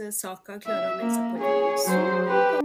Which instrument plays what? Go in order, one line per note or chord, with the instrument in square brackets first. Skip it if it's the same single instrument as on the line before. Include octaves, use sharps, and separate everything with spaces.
[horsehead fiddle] E5
A#3
G#4 C#5
F#3 C5
G4 B4